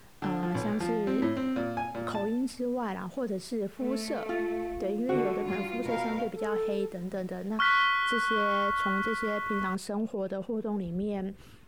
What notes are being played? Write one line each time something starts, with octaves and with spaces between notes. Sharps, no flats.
D3
F3
B1
F3
C4
A2
C4
A#2
G#5
A#2
A5
A3
F4
D3 A3 F#4
G2 F4
B2 A#4 F5
A4
C#6 F6 F#6 B6